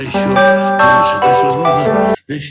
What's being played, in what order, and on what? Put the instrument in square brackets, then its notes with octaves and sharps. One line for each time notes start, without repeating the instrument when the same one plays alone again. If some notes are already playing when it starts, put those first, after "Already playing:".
[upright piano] G3
[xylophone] C#5 G5 D6 G6
D5 A5 C#6 E6 G6
G4 B4 F#5 B5
B4 E5 G5 D6
[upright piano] A3
G3